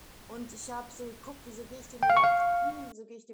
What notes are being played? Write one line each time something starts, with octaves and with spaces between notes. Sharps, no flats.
G5
F5
C#6
F5